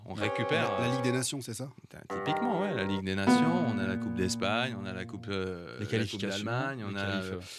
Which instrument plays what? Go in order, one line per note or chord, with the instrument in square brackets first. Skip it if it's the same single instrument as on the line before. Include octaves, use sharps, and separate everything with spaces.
[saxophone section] C4 C#4 G4 B4
[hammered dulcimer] G2
D#3 A#4
[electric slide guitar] A#2 [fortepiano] B3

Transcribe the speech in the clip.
On récupère. La, la Ligue des Nations, c'est ça? Typiquement, ouais, la Ligue des Nations, on a la Coupe d'Espagne, on a la Coupe, euh, les la Coupe qualifications d'Allemagne, on a, euh,